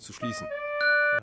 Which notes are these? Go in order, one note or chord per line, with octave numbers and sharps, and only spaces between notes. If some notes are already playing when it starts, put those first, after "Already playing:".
D#5
D5
F#6